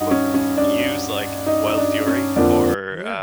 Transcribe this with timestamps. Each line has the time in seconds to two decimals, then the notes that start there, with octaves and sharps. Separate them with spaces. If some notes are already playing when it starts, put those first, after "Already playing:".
Already playing: G2 D#4 F#4
0.11 C#4
0.34 C#4
0.57 D4
1.46 D#4
1.67 D#4
1.77 D4
2.07 C#4
2.36 F2 D3 F3 A#3 D4